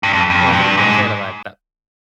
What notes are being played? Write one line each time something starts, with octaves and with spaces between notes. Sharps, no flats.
G2
F2
F2
G2
G#2